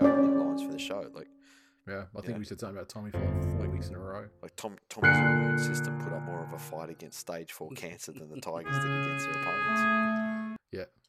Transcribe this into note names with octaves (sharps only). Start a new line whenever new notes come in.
C#4 D5
G1 F2 F3
A#2 D3 F#6 C7 C#7
C#3 G#4
A3